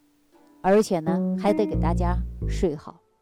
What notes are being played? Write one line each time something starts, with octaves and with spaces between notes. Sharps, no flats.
F#3
D#4
A#1
G#1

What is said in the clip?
而且呢，还得给大家睡好